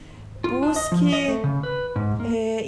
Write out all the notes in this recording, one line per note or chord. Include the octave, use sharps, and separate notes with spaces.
F4
D4
D#5
F3
D#5
A3
C#3
B4
G#2
A#3